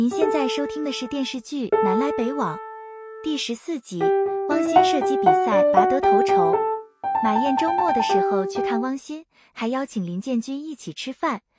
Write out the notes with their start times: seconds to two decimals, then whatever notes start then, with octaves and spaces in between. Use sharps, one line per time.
0.11 G4
0.21 A4
1.72 A4
4.01 G4
4.26 G4
4.51 E4 E5
4.65 E5
4.76 F#4 F#5
5.01 G4 G5
5.26 F#4 F#5
5.51 D4 D5
5.77 F#4 F#5
6.03 G4 G5
6.28 G4 G5
6.45 G5
6.53 A4 A5
7.04 G5
7.15 A5
7.25 G5
7.35 A5
7.46 G5
7.57 A5
7.67 G5
7.78 A5
7.88 G5
7.99 A5
8.09 G4 G5
8.55 G4 G5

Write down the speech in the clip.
您现在收听的是电视剧《南来北往》第十四集，汪鑫射击比赛拔得头筹。马燕周末的时候去看汪鑫，还邀请林建军一起吃饭。